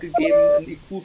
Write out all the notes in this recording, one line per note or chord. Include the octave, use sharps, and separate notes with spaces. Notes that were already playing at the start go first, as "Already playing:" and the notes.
F5
D#4
D#5
D5